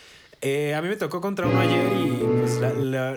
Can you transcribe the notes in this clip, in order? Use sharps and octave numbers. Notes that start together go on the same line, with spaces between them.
A#2 C#3 D4 F4 G#4 B4
B2 A4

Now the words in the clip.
Eh, a mí me tocó contra uno ayer y pues la- la-